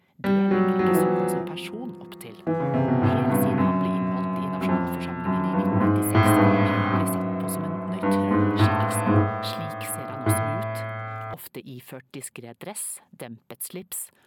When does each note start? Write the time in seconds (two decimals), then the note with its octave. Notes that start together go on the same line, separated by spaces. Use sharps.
0.24 G3
0.51 F#3
0.79 F#3
0.87 F3
0.95 E3
1.03 F3
2.47 E3
2.60 C#3
2.74 C3
2.88 B2
3.02 A2
3.30 G2
3.58 F#2
4.61 F#2
4.69 F2
5.25 F#2
5.53 G2
5.72 A2
5.80 G#2
6.15 A2
6.25 G#2
6.37 G2
6.92 F#2
8.03 G2
8.31 G#2
8.59 A2
9.06 G#2
9.14 A2
10.26 A2